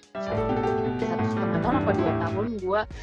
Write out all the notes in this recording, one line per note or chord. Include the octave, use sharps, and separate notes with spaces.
G3 E5
D5
A2
A4
B2 G4
A4
A3 G4
B2
A3
A2
G3
E3
G2
A2 G4
E4
A2 G4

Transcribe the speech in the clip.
satu ya satu setengah tahun apa dua tahun gue